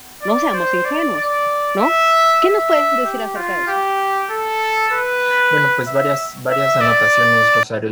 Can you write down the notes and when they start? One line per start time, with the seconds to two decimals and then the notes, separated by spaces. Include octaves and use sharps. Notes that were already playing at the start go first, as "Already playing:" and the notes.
0.22 D5
0.54 C5
0.85 D5
1.17 D5
1.80 E5
2.42 E5
3.05 G4
3.36 F4
3.68 G4
4.31 A4
4.93 B4
5.87 E5
6.50 E5
6.81 D5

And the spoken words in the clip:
no seamos ingenuos, ¿no? ¿Qué nos pueden decir acerca de eso? Bueno, pues varias, varias anotaciones, Rosario.